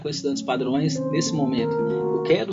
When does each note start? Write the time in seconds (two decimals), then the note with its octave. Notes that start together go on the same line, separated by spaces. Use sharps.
0.11 F#3 C#4
0.32 A3 C#4
0.54 D#3 C4
0.75 D#3 C#4
0.95 C3 C5
1.16 A#3
1.27 A4
1.38 C3
1.58 D#3 A#4
1.79 A3 F4
1.90 F#4
2.01 A3